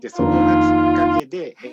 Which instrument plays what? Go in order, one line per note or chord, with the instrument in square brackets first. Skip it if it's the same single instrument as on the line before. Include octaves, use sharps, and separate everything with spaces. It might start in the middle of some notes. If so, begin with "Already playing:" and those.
[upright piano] F2 D#3 A#3 D4 [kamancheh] F4